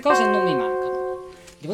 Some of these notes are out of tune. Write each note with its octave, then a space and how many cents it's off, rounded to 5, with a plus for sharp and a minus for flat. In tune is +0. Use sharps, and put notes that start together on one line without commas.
F#4 +0 C5 +0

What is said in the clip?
cose non mi mancano. Devo